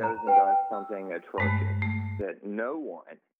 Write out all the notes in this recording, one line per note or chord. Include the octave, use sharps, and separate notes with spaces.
C5 A#5
B4 G5
E6
G2 G#3 A3 C5 A5
A3